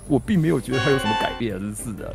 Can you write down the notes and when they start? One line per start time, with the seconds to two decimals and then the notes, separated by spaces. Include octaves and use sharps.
0.72 C4 F#4 C#5
1.05 A5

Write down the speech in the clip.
我并没有觉得他有什么改变，真是的。